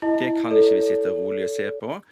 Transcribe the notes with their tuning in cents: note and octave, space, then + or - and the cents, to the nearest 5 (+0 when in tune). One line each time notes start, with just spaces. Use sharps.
E4 +0 D#5 +0 A5 +0
A4 +0 C#5 +45